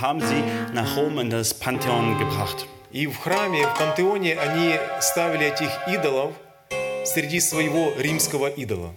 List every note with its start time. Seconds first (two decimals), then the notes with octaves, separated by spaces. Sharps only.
0.21 A2 A#3
0.83 C#3
1.75 D3 C4 G4 G#4 C5
3.32 C#5 A#5
3.60 A#4 F5
3.75 D#5 G#5 C#6
4.35 C#5 E5 F5 G5
6.71 C#3 G#3 F#4 C5 G5 C6
7.10 F#5
7.52 E2 C#3 E3 C4 F#4
7.75 G5 G#5 A#5
8.07 A#1 E2 D3 D#4 D5 G5